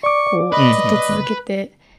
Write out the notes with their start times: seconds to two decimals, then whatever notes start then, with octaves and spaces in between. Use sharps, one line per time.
0.03 D5 C#6 D6
0.52 B4 D#5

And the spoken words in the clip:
こうずっと続けて、